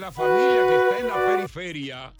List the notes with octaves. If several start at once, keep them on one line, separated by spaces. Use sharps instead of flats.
F#4 B4
F#4 D5